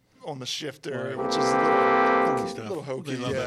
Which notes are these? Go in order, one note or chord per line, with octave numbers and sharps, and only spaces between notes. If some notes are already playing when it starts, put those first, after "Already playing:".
C2 A#3 C4 G4 A4 B4